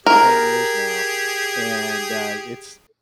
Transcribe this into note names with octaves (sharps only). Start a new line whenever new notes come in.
G4 G#4 A#4